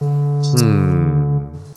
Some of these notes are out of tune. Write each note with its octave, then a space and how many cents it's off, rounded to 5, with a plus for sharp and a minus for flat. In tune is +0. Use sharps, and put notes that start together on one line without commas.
D3 -30